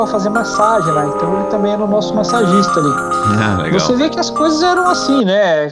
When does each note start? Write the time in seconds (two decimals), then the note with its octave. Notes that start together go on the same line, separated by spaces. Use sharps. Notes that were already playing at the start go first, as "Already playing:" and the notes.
Already playing: F2 D#3 G3 C4 D#6
0.35 F6
0.54 D6
0.61 D#6
0.85 G#2 G3 D4 G#4 D#6
1.86 D3 F3 C4
2.29 D#6
2.36 F6
2.52 D#6
2.68 D6
2.85 G#2 F3 C4 D#6
2.98 F6
3.11 D#6
3.23 D#6
3.86 F2 C3 G3 A#3
4.36 D6
4.77 F6
4.85 G2 D#3 G#3 C4 D#6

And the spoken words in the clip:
a fazer massagem lá, então ele também era o nosso massagista ali. Ah. Você vê que as coisas eram assim, né?